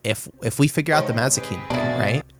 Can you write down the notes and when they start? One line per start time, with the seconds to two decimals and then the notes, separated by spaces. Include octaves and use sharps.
0.93 C3 D#3 G#3 C5 C#5
1.33 C4 G4 G#4 B4
1.70 B2 A#3 D4 E4 F#4 A6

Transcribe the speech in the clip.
If if we figure out the Mazikeen thing, right?